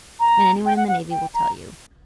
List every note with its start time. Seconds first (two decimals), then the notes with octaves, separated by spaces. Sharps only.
0.20 A#5
0.66 G5
0.77 F#5
0.88 F#5
1.11 G5
1.34 A#5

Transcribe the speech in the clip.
and anyone in the Navy will tell you